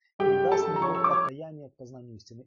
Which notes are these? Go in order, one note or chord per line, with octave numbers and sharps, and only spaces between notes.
G2 G4 G5
A4 A5
F3
A#5
C#5 C#6
E6
D6
C#5